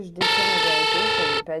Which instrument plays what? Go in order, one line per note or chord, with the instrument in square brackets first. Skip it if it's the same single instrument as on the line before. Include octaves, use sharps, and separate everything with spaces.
[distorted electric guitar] A4 A#4